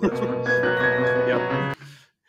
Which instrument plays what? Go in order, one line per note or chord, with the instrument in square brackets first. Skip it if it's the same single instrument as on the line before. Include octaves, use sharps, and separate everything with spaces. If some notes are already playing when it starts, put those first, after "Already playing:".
Already playing: [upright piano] A#3
B2
B2
B3 G#6
F#3 F#6
A#6
B2 G#6
A#6
B2
G#6
B3
F#3
C#3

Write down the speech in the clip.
That's pretty cool. yep.